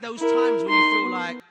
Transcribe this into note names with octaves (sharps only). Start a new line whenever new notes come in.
E4 A#4
D#4 C6
B3